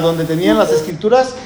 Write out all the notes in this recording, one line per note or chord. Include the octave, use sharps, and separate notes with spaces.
D#4
A#4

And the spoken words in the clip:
donde tenían las escrituras